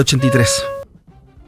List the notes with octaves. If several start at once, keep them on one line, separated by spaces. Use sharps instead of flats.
C#5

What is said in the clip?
83.